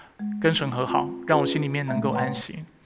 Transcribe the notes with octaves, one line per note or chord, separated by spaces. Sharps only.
G#3
C4 F4
C#4 F4 G#4 B4
A#2 G#3 A3 E5 A#5
B4 C#5 F#5 G5 A#5 C6